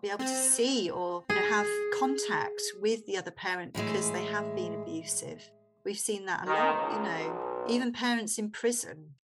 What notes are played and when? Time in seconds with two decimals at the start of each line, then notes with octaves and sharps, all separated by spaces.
0.19 C4
1.30 G#4
3.75 A2 E3 G#3 E5
6.47 D#3
6.78 C#2
7.15 B1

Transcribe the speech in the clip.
be able to see or you know have contact with the other parent because they have been abusive we've seen that a lot you know even parents in prison.